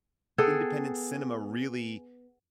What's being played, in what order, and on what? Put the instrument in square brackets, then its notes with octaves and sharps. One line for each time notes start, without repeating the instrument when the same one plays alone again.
[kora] B3 G#4 A4 G5